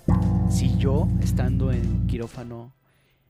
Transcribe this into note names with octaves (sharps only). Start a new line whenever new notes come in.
A#1 F#2 E3